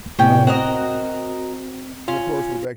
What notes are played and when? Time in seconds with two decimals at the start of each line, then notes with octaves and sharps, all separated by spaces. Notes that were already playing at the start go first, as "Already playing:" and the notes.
0.19 A2 C3 B3 C#4 G5
0.47 C4 F#4 A#4 D#5
2.08 C#4 F4